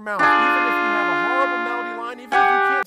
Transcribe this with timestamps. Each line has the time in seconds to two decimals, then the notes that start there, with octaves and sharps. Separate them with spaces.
0.19 D4 F4 G#4
2.32 G4 F#5 G#5